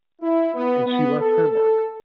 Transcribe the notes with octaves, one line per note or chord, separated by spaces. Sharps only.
E4
B3
B3
A4
A4